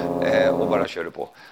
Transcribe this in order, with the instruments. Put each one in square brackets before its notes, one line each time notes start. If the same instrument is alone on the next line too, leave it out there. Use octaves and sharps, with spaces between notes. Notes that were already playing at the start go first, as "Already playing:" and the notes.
Already playing: [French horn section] F2 C#3
C#5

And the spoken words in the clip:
eh, och bara körde på.